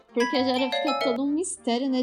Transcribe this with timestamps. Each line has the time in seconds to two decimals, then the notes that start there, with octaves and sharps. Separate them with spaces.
0.20 B5 G#6 B6
0.34 F#5
0.54 A5 D7 G7
0.72 C#5 D5 F5
0.87 G#5 E6
1.01 A#4 E5 C#7